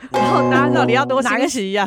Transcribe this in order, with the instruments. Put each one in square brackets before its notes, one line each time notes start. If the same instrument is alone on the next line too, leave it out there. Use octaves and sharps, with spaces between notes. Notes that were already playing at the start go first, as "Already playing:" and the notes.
[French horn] B2 [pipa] C#4 C5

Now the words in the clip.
然后大家到底要多新奇呀？